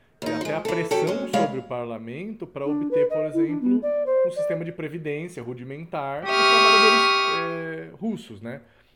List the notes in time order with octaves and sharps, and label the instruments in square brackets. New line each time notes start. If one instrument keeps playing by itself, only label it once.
[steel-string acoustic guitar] D#2 D#4
F3 G#3
E3 A4
F#3 C#4 G4 A4
G#3 C#4
D2 G3 G#3 C#5 F5
[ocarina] D4
B4
D#5
E4
D4
B3
D5
C5
D5
[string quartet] G4 E5 C#6 D#6 F6